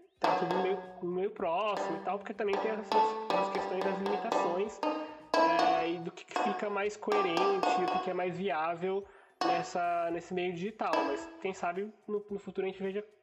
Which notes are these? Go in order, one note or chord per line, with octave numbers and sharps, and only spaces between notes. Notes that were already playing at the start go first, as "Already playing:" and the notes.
F#3
F#3
G3
G3
A3
G3
G3
G3
F#3
G3
D#4
E4
F#4
F#4
G4
G4
F#4
F#4
F#4
E4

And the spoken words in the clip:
tá tudo meio, meio próximo e tal, porque também tem essas, essas questões das limitações é, e do que fica mais coerente, o que, que é mais viável nessa, nesse meio digital. Mas quem sabe no, no futuro a gente veja